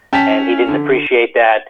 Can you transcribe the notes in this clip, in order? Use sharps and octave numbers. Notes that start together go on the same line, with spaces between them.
C#4 G5 A5 B6
D3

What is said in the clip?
and he didn't appreciate that.